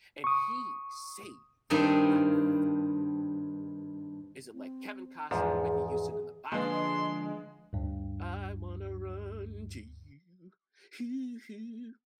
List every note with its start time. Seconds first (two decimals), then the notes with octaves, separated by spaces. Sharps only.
0.24 C#6 D#6
1.70 G2 D#3 C4 D4 D#4
4.54 C4
5.31 E2 G#2 F3 G#4
6.52 D3 F3 G#3 A#3 D4 B4 C6
7.73 D2 G2